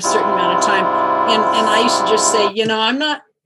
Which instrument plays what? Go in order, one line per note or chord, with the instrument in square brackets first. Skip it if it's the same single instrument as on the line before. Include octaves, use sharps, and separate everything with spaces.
[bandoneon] G#2 C3 G3 G#3 E4 F4